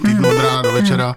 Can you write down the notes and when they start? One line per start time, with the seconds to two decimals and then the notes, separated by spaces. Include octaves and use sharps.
0.24 B4
0.31 A4
0.64 B4